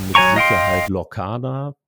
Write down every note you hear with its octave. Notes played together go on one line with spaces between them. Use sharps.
F#3 C#5 G#5 A#5 C#6
D#5 F5 G5 C6